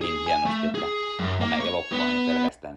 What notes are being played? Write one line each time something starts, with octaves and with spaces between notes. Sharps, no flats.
G#4
G#5
A3
G#4
F#2
A#3
C#5
B3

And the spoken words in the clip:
niin hienosti, että tämä elokuva on jo pelkästään